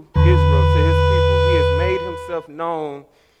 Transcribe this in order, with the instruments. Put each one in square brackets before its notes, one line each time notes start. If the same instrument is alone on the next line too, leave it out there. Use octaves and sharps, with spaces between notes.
[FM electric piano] E2 D3 [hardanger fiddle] B4